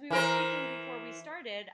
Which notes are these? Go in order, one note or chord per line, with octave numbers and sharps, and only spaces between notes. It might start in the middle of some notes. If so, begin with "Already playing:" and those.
E3 A#4 C5